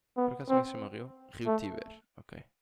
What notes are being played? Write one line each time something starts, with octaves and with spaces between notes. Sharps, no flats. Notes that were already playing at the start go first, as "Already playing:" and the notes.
B3
C4
A3